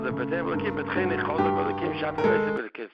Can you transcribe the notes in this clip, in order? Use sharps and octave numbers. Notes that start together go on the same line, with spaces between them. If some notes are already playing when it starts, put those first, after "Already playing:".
Already playing: C#3 A3
C#3
G2 A#4
G2 F#4
G2 G4
D#3
A#4
G#3 A4